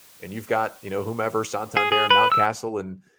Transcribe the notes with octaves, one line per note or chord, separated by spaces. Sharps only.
G#4
G#4
B4
E6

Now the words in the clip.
and you've got you know whomever Santander and Mountcastle and